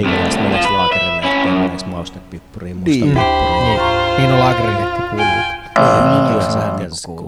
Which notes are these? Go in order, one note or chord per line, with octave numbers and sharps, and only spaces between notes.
C2 A3
F3
B4
E5
C#4 E4
F#2
D2 E4 G4 C5 B5
G#2 F4 A#5 C#6
G5 G#5
A1